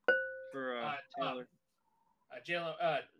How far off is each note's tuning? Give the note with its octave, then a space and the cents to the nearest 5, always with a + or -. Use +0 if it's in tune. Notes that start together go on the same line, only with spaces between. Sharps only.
C5 +5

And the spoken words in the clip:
for uh, Uh, Taylor. Uh, Jalen, uh,